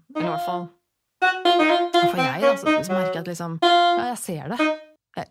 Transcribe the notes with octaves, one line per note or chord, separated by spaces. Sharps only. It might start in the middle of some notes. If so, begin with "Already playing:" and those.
D#4
F4
F#4
F4
D#4
F4
F4
C4
C#4
D#4
F#3
F4
D#4